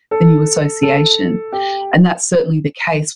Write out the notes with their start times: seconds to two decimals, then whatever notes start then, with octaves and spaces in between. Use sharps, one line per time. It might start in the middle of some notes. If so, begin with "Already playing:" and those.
0.11 A4
0.83 A4
1.52 G4